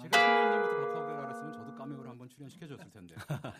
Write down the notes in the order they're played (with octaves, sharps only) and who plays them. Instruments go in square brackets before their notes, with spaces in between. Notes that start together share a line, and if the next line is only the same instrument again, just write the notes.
[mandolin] A#3 G#4 B4 B5